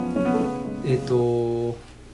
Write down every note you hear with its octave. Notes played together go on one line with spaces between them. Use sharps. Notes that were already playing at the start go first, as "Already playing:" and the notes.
Already playing: F#2 F3 B3 C#4
F#1 C#4
B3
A3
C#3 B3
G#3
C#3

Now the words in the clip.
えーっと